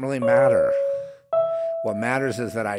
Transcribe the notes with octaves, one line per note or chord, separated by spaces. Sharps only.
C#5
E5